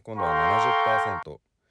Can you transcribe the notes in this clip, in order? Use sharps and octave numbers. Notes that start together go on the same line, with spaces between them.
A4 F5 G5 A#5 C6 C#6